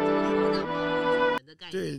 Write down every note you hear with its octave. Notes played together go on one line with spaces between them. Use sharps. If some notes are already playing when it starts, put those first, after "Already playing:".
Already playing: E3 G3 D4 A4
E3 B3 D4 B4